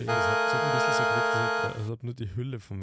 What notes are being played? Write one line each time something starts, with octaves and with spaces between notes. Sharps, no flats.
A3 A#4 F5 G#5 D#6 F#6